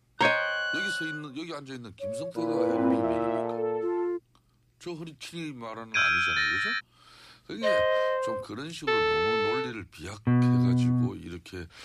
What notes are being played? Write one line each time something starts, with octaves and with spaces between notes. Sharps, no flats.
C5 C#5 D#5 G5 A#5 F#6
C#5
A#2 E4 B4
C4 B4
E5
A4
F4
E6 F6 G6 G#6 D7 D#7
A6 A#6
C5 D#5
A4
B2